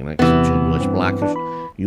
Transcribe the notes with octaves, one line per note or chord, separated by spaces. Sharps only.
E2 C3 E3 B3
G2 C4
D4
B5